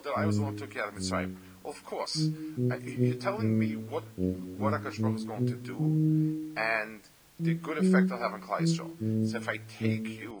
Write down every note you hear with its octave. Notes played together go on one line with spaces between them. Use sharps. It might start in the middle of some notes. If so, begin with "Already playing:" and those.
G#2
F#2
D#3
B2
B2
A2
F#2
G#2
A2
B2
D#3
E3
F#3
E3
A2
A2